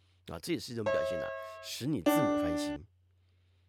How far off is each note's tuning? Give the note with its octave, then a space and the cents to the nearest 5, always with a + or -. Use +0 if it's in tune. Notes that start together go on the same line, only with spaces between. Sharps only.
C#5 -40 E5 -25
D4 +0 G5 -45